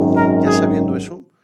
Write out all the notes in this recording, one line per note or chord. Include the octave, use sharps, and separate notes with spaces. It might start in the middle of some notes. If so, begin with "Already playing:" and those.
Already playing: G#1 F#2 D#3 G#3
A#4
G#4